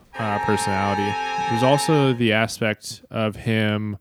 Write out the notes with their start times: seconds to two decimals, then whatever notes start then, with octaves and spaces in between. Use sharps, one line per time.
0.15 C4 G4 A4 G#5 A#5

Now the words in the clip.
uh, personality. There's also the aspect of him